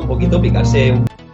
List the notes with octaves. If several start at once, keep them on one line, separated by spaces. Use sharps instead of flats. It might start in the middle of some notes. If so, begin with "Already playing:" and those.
Already playing: C2 A#2
F3
A#3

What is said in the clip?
Un poquito picarse